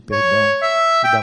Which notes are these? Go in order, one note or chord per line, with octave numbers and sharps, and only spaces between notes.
C#5
E5
G5